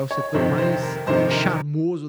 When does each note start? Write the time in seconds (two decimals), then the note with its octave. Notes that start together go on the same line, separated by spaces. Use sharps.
0.11 C#5
0.34 F2 C3 D#3 C5
0.58 C5
0.83 A#4
1.06 F2 C3 D#3 C5
1.31 A#4